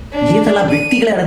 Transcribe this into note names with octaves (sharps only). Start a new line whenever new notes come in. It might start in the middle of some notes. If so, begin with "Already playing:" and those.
D4
D#7